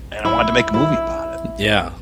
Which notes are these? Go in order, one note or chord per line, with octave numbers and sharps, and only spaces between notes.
E4
E4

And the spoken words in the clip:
And I wanted to make a movie about it. Yeah.